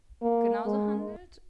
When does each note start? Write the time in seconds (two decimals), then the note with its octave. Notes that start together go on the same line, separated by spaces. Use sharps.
0.22 A#3
0.66 G#3